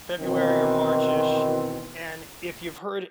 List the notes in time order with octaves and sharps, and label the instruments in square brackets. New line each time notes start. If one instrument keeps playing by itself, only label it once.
[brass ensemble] B2 D#3 E3 C4